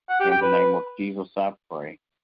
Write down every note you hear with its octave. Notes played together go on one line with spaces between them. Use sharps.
F#5
G4
G5
B4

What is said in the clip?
In the name of Jesus, I pray.